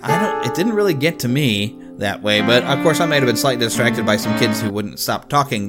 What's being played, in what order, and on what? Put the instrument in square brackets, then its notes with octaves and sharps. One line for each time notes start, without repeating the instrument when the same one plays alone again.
[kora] D4 G#4 A4
[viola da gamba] F3 C4
D4
A#2 A3
A2 C#4 D#4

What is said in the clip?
I don't. It didn't really get to me that way, but of course, I may have been slightly distracted by some kids who wouldn't stop talking.